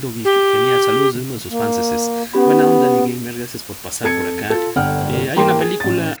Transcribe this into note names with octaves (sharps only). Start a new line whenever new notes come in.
G4
A#3
B3 C#4 G4 B5
F2 A4 G#6 C#7
F4 A4
G1 D3 F#5 G5 F6
E3 A#3 G4 A#4 G5 C6
G#4
A1 A6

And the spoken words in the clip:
geek. Genial, saludos de uno de sus fans. Es buena onda, Anigamer, gracias por pasar por acá. Eh, hay una película,